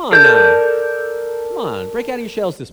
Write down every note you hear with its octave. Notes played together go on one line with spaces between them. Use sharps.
A4 A#4 D5 G6